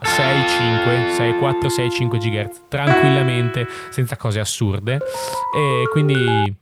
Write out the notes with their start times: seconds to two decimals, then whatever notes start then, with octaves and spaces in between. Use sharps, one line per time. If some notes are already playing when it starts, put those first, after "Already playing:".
0.05 F4 A4
2.87 E4 F#4
4.89 F6
5.01 C5
5.14 A#5
5.35 B5
5.53 C#6
5.70 A4
5.86 F6
6.00 G4
6.15 F#6
6.28 G#5